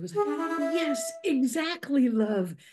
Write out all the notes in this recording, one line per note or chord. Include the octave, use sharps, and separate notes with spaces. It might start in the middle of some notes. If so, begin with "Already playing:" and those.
G#4
D4
E4
E4
E5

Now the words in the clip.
was like, Yes, exactly, love.